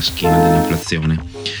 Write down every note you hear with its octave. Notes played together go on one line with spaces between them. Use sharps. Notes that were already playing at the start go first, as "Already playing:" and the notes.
G#3 C4 D#4 F4 A4